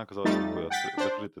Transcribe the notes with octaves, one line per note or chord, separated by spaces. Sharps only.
F2 G3 A3 D#4 A6
F#5 G5 A6 B6
D4 C5